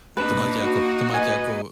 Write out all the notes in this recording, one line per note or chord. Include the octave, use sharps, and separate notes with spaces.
A#3 D4 D#4 B4
F#4
B4 D#5 G#5